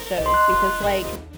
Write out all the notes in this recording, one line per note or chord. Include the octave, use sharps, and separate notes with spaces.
D#5
C6
F#6